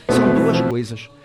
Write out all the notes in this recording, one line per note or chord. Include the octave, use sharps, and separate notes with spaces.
B2 A3 B3 C4
E3
F3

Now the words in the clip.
São duas coisas.